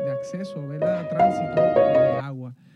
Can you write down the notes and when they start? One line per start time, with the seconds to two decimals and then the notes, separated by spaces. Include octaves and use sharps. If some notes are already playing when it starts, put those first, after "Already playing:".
Already playing: C#5
0.82 D#5
1.19 F5
1.57 D#5
1.76 C#5
1.95 D#5